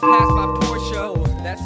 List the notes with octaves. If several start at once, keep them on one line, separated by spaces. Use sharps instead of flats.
D#4 B4 A5 C6 D6 E7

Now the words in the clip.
past my Porsche. Oh, that's